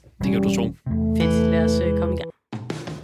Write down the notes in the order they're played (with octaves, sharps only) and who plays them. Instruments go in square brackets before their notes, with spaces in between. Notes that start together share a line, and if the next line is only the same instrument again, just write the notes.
[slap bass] E1 C#4 [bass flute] G3
[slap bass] E2 C3 [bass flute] A3
[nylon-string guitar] E3
[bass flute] G#3